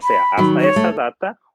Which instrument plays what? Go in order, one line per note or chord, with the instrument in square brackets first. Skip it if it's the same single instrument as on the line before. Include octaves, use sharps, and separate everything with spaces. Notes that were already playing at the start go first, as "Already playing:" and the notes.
[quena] B5
[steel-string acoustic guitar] D#3 F#3
[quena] C#5
[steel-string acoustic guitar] A3